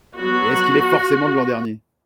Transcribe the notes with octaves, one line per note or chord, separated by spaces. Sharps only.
F#3 B3 F#4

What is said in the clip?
Et est-ce qu'il est forcément de l'an dernier,